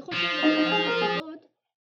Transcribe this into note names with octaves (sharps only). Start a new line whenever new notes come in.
F3
D#4
D#4
G#4
A#4
G#4